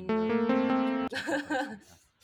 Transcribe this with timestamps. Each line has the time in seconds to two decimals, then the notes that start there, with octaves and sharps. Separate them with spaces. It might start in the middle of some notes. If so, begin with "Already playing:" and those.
0.09 A3
0.29 A#3
0.49 C4
0.70 C4